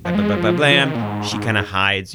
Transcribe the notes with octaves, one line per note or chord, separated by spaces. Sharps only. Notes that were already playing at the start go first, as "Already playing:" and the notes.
F3
G#3
F3
C#3
F3
D#3
A#2
G#2
G#2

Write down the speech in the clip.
Blah, blah, blah, blah, blam. She kind of hides.